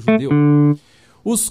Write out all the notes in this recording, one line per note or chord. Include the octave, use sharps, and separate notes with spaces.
A3
D3